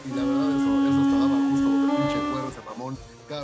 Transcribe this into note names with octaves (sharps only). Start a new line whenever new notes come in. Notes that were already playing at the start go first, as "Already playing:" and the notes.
C#4
C#4
D4